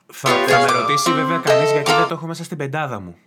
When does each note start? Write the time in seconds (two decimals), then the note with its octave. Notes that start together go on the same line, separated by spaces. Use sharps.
0.26 B3 F4 G4 C#5
0.48 G#4 C#5 F5
0.68 D6
1.06 C4
1.47 A4 D#5
1.86 F4 A4 A#5 D6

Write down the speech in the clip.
Θα, θα με ρωτήσει βέβαια κανείς γιατί δεν το έχω μέσα στην πεντάδα μου.